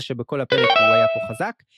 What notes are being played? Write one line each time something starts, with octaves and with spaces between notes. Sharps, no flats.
B4
A#4
C#5
G5
E5